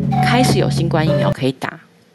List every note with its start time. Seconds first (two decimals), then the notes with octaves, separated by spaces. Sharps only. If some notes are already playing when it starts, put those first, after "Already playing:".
Already playing: D2 C#3 F#3
0.12 G5
0.16 F#5
1.07 C#3 F#3 D5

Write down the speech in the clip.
开始有新冠疫苗可以打，